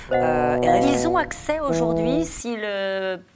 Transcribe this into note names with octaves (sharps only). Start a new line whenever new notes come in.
B2 C5 D#5 F#5
E4 F5 F#5
E3